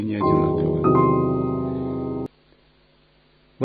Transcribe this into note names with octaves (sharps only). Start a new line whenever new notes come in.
E2 D#3 F#3 C6
E2 D#3 F#3
E2 C3 D#3 F#3 D#6
C6